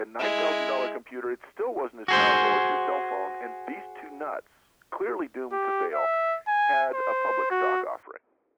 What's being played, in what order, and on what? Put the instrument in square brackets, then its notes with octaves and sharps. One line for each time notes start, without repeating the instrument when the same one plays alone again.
[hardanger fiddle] G#3 E4
[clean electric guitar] F#4 G#4 C5
[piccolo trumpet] G4
E5
G#5
C5
F#4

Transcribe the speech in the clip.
A nine thousand dollar computer, it still wasn't as powerful as your cell phone. And these two nuts, clearly doomed to fail, had a public stock offering